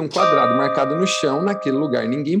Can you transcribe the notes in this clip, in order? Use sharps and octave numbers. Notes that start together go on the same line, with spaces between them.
C5 D#5 D6 D#6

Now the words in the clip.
um quadrado marcado no chão, naquele lugar. Ninguém